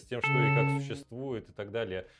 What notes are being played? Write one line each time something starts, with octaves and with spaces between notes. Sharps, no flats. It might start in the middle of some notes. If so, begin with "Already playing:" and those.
C#3 A4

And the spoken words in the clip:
тем, что и как существует и так далее.